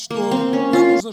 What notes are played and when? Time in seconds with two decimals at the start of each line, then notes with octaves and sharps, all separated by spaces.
0.11 A#3
0.31 C4
0.53 C#4
0.73 F4